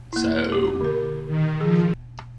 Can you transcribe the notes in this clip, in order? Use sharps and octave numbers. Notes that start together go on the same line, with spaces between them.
A#3 E4
G4
D3 A#4
D#3
F3 G#4